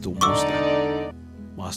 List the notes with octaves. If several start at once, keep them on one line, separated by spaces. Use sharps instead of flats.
D3 D#4 D5 C#6 D6 E6